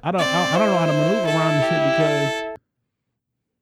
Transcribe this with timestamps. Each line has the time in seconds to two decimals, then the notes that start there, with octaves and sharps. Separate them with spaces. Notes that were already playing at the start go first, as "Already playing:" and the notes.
0.18 C4 D5
0.54 E4 C5
1.26 E4 A4
1.63 G4
2.00 A4